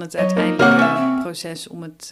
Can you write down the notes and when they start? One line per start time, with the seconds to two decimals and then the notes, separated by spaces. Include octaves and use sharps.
0.18 F#3 C#5 D#5
0.36 A#3 D#4
0.59 C3 A#3 A#4 C#5 F#5 D6
0.79 C#4 E5
0.96 C4